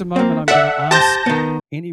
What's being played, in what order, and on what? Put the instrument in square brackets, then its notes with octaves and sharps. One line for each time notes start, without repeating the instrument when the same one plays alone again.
[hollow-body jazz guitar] A#3 C4
[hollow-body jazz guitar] A4 D5 [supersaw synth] E5 F#5
[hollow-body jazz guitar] G4 C5 [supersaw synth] A5 G6 A#6
[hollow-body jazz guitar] D#3 B3